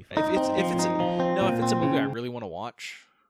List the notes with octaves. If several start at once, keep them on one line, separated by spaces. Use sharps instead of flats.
D#4
C4
F3
D#4
F3
C4
A#2
C4
C#3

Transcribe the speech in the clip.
If fucking it's- if it's- insane. No, if it's a movie I really want to watch,